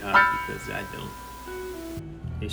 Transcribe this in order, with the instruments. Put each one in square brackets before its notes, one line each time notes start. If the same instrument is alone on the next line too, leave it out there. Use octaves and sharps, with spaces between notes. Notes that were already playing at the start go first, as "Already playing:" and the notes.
[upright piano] B5 E6 F6 G6 A6 C#7